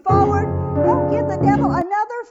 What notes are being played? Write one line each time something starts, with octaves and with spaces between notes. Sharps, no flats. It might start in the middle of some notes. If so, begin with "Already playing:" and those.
F#1 F2 C#3 F3 G#4
D4
F4
D4
D4
D2 C#3 F3 C#4
C#4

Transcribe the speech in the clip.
forward. Don't give the devil another